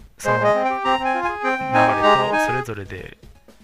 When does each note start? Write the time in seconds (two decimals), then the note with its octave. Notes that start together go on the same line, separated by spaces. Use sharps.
0.25 G#3 C5
0.40 G#3 D#5
0.55 C4
0.65 G5
0.70 G4
0.85 C4 A#5
0.99 C4
1.05 G#5
1.14 F4
1.25 G#4 G#5
1.43 C4 G5
1.59 C4
1.74 D#4 G#5
1.88 G4
2.03 G#3 A#5
2.18 G#3
2.32 D#4 G#5
2.47 G#4